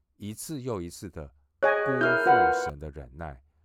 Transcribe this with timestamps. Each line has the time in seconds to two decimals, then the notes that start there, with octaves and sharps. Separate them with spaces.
1.63 G#4 C#5 D#5 G#5 F#6
2.01 E4 A#4 F6 G6
2.26 F4 B4 F#5